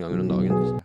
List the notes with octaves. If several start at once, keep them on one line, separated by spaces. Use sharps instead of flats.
B1
B1
B2 G#4